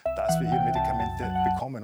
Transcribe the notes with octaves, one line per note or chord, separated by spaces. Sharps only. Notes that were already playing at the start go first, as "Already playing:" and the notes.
C2 E5
E3 F#5
C3 G5
C2 A5
F#2 A5
F#3 F#5
F#5